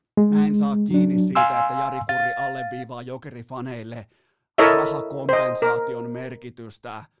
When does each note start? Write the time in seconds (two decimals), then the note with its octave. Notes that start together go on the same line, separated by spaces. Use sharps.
0.17 G#3
0.91 F#3 D4
1.35 F5 G#5 C6 E6
2.09 F5 A6
4.58 E4 A4 A#4 C#5 D#5 E5
5.29 C5 D#5
5.62 A#4